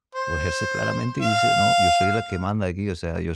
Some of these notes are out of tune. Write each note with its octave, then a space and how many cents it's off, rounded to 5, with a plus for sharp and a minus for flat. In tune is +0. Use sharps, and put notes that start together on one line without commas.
C5 +15
F5 -5